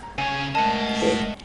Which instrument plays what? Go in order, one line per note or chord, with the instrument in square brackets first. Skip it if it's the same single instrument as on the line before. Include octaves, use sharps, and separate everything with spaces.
[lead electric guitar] C#3 C#5 [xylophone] G#5
[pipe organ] G#3 A3 A#4 [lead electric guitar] D#5 F#5 [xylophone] A5